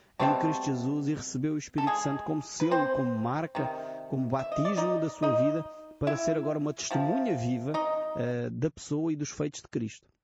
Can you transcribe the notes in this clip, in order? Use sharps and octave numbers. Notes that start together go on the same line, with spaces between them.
B2 G3 A3 C4 A4
A4
G#3 G#4
B4
C4 C5
C3 D#3
E5
D#5
D5
D#4 D#5
D#4 D#5
E4 E5
C3 F3
D#4 D#5